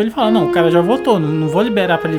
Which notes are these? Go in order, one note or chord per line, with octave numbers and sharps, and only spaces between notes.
F4
G#4
A#4
G#4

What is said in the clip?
ele fala: não, o cara já votou, não, não vou liberar para ele